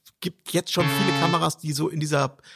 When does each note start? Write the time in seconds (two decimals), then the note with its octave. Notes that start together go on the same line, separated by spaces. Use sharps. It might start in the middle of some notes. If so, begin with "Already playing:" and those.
0.80 C#3 A4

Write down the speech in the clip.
gibt jetzt schon viele Kameras, die so in dieser,